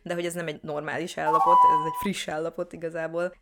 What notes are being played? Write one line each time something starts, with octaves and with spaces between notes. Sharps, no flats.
A5
C#6
G5
B5